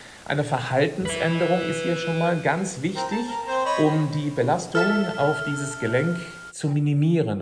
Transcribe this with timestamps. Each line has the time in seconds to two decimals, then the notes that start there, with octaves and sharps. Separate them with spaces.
1.06 B4 E5
2.96 C4 A#4
3.11 A5
3.28 A#4
3.47 C4 C5
3.65 C#5 D#5 B5
4.75 A4 E5 A5 F6